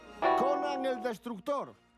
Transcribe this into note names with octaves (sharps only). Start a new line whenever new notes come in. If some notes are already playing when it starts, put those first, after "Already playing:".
E3 G3 F#4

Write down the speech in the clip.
Conan el Destructor.